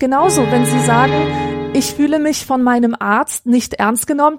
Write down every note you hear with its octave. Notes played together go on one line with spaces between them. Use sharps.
E2 D3 G#4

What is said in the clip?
genauso, wenn sie sagen, ich fühle mich von meinem Arzt nicht ernst genommen.